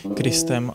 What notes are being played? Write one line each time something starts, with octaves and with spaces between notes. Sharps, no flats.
G2
G#2
C3
E3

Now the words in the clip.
Kristem